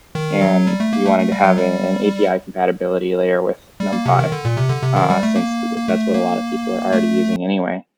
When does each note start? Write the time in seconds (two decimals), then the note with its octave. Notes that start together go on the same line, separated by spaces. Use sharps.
0.15 D#3
0.41 F#3
0.67 G3
0.80 A3
0.93 A#3
1.06 A3
1.19 A3
1.32 G3
1.44 F#3
1.58 G3
3.80 G3
3.92 A#3
4.06 C3
4.19 D#3
4.32 D3
4.45 A#2
4.57 C3
4.70 D3
4.83 C3
4.96 D#3
5.10 G3
5.23 A3
5.36 A#3
5.78 A#3
5.88 A3
6.14 A#3
6.92 A3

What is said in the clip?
And we wanted to have an, an API compatibility layer with NumPy uh, since that's what a lot of people are already using anyway.